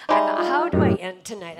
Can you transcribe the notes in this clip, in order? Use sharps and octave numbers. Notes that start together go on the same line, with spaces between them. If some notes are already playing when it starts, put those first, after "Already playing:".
G3 G#3 D#4 E5 B5 D6
F4
F#2 A2 G4 D#5